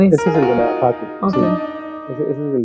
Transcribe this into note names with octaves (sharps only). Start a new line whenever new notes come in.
A#4
G#4
F4
F#4
D#4
D4
D#4